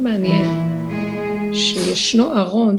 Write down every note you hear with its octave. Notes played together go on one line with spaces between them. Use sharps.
A#2 E3 E4
G#3 G#4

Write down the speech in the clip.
מעניין, שישנו ארון,